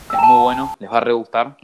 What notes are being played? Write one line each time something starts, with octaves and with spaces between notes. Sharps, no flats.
G5 A5 A#5 E6